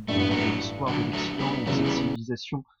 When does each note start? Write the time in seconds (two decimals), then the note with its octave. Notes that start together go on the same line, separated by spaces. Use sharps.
0.08 A1 G2 E3 G3 A3
0.19 B3
0.31 F#3 A3
0.87 D3 F#3
1.13 F#3 A3
1.40 G3 B3
1.66 E2 C#3 E3 F#3 A3
1.86 G3 B3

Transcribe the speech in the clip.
l'histoire de l'Occident où cette civilisation